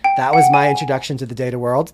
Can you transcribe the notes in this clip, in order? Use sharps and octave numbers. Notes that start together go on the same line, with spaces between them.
G5
F#5
G5
G#5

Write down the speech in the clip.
That was my introduction to the data world.